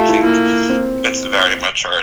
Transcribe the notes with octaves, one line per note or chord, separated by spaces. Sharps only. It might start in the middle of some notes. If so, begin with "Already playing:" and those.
Already playing: A3 F4 G4
E4
A#3 E4
C4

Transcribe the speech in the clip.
think it's very mature